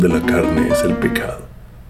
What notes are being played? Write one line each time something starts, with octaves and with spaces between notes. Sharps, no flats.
B3
B2
D#4
B3
D5
A#3
A#3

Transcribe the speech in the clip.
de la carne es el pecado.